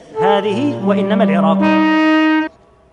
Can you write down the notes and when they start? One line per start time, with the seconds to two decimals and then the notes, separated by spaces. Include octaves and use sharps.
0.15 A4
0.45 A#2
0.80 G3
1.59 D#4